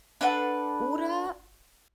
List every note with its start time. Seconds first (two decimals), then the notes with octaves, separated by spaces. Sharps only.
0.21 D4 A4 B4 F#5